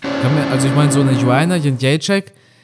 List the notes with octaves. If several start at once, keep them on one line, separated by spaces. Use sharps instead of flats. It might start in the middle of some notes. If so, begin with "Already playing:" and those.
C#4 D4 E4 G4 C5 C#5